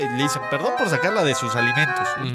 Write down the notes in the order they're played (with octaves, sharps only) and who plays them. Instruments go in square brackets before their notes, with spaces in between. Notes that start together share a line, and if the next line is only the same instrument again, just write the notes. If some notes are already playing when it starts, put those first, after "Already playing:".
[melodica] G#4
C4
D#5
B3
G5
B4
E5
C4
G#5
G5
F#4
D5